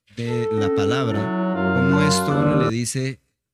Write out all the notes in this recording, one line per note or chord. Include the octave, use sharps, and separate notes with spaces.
A4
C#4
F#3 E4
F#2 F4
A5 C6 F#6
D#2 G3 D6 E6 F#6